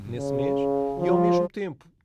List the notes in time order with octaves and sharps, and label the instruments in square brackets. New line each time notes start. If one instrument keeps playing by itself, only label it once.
[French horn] C#3
F3